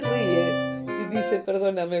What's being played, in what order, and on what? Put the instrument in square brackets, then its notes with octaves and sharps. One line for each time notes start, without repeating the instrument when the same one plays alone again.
[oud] E2 C3 B4 [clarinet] D5
[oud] G#3 [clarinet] F4
[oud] F4 [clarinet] C5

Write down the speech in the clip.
ríe y dice, perdóname,